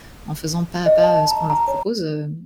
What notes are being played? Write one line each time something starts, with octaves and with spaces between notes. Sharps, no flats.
D#5
A5
A#5
A#5
C#5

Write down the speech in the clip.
en faisant pas à pas euh, ce qu'on leur propose, euh,